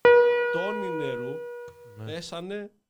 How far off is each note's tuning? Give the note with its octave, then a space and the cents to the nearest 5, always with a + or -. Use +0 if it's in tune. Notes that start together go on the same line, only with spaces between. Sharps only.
B4 -45